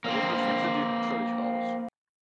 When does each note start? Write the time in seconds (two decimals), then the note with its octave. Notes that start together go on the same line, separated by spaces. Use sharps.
0.04 A#3 C4